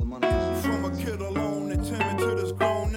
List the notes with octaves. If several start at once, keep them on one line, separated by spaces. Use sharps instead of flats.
E4 F#4
F2 G#2 C#4
D3
C#2 G3 A5
F#4 A#4
G4 E5 G#5 C6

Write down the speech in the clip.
the money is. From a kid alone and timid to this grown